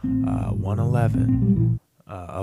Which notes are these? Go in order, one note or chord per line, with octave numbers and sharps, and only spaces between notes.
A1 C4
A1
G2
G2
D3
A1
A#1 C4
C4
A#1
G3
A#1 E3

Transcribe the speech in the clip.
uh, 111, uh,